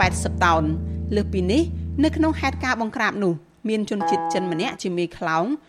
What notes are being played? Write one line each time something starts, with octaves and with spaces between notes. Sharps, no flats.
E2 A2 D3 G3
E3